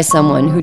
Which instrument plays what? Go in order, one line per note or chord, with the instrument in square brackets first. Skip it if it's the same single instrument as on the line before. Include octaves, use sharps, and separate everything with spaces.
[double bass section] C3 F#3 C4 [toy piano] C#6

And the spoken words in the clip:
someone who